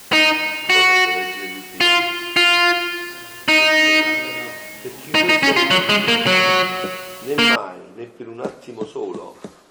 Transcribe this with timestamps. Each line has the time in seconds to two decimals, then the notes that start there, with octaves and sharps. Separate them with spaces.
0.13 D#4
0.70 F#4
1.81 F4
2.37 F4
3.48 D#4
5.15 D#4
5.29 D#4
5.43 C#4
5.57 F4
5.71 F#3
5.89 G#3
6.08 A#3
6.27 F#3
7.39 A#3